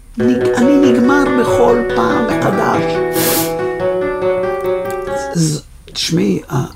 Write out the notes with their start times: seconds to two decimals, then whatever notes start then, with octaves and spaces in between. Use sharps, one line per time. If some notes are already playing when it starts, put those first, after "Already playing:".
0.20 B2
0.41 B2
0.62 F#3
0.83 B2
1.04 F#4
1.26 D4
1.46 F#3
1.68 F#4
1.89 B3
2.10 D4
2.31 E3
2.53 G4
2.74 E3
2.95 F#4
3.16 E3
3.37 E3
3.59 F#4
3.80 F#3
4.01 D4
4.22 F#3
4.43 G4
4.64 F#3
4.85 G4
5.07 C#4